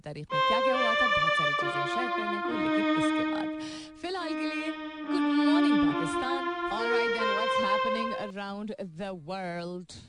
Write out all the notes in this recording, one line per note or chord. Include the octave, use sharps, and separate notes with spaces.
C5
D5
F4
D#4
D#4
D4
F4
A#4
C5